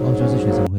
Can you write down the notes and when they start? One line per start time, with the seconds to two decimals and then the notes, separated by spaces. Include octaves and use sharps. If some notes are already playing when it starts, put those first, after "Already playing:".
Already playing: G#2 F#3
0.19 C#4
0.49 A#3